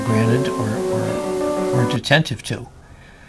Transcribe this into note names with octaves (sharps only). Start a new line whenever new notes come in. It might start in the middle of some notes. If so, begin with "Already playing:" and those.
Already playing: C4
A3
F#3
C4
C4
F#3
F#3
D4
F#3
D4
F#3
B3